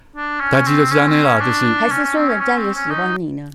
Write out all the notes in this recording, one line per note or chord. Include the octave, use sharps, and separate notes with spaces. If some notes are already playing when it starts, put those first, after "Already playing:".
D4
C#4
C4
C#4
C4
C#4
D4
C#4
C#4
C4
C#4
C#4
C4
C#4
D#4